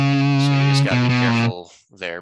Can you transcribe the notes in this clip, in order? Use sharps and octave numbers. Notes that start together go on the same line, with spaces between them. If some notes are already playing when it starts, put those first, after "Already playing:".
Already playing: C#3
B2
B2
A#2